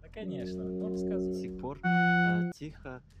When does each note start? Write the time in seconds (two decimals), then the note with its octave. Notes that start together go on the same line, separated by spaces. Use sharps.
0.22 F#2
1.84 F3 F#5